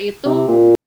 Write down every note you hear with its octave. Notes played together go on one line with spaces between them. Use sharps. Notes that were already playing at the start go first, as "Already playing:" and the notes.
C3
A#2